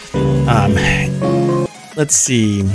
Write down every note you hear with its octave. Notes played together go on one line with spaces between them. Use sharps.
C#2 C#3 E3 G3 A#3 B4
F#2 C#3 F#3 A3
C#3 E3 G#3 C#4 F4 C#5
C5